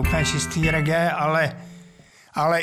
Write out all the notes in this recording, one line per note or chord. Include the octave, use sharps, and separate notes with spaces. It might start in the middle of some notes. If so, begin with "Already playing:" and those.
E2 A#2 D4 C5
C3 G4
D#3 F3 A4 C#5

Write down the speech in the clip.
úplně čistý reggae, ale, ale